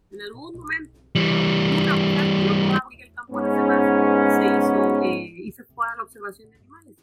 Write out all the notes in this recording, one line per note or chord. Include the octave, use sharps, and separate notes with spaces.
E3 G3
G#2 B3 C#4